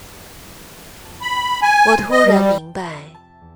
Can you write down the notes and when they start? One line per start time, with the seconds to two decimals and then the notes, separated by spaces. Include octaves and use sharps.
1.22 B5
1.62 G#5
2.12 D#5
2.26 G3